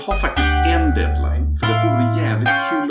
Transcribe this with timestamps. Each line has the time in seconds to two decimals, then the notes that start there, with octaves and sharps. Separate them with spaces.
0.11 G1 D#5
0.37 D2 D4 G4 F#5
1.63 A2 E4 F4 F5
2.46 C#4 F4 G5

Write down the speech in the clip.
har faktiskt en deadline. För det vore jävligt kul